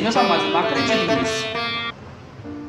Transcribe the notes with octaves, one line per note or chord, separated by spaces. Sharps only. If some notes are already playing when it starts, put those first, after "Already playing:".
G3
A3
A#3
A3
A3
A#3
A3
A#3